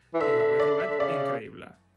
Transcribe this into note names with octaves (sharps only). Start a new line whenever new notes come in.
E3
D3 E5
E5
D5
E5
D3
C#3 D5